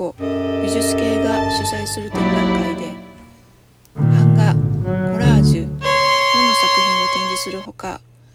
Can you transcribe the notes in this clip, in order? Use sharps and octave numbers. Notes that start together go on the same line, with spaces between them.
F#2 G4 A4 D#5
G1 A5 A6
A#1 D#2 F#3 D#4 E4 G4 C#5 D5
A#2 D#3
G#1 D3
F#3
D2
C#5 C6